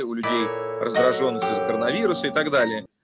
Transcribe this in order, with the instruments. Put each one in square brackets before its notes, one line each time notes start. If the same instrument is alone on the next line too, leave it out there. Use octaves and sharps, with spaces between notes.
[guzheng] A#2 E4 D5 [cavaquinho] A#4 B5 [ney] D#5
[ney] A4 [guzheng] C#5
[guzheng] F#3 [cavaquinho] F#4 D#5 D#6
[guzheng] F#2 [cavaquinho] G4
[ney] A#3
[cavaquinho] A#5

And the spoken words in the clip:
у людей раздраженность из-за коронавируса и так далее.